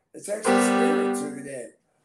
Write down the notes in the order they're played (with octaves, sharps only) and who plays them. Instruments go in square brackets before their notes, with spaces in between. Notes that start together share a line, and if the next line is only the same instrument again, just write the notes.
[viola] G3 B3 [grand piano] G4 A#4 C5